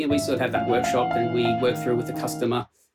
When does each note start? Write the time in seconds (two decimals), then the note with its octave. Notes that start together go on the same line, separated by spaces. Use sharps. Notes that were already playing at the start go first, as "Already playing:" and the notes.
Already playing: D3 F3
0.10 G#1 E5
0.32 F3
0.55 A1 F5
0.69 F#5
0.78 A1
0.84 F5
0.97 E3 F#5
1.11 F5
1.23 E3
1.45 A1 F5
1.68 D#3
1.91 D#3
2.14 D#3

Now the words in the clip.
You know, we sort of have that workshop and we work through with the customer.